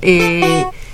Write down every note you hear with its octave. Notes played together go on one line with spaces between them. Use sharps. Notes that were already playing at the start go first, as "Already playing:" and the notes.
A4
F#4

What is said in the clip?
eh,